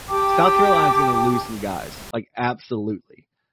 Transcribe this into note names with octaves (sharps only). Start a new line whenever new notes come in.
G4 G5 A5 D6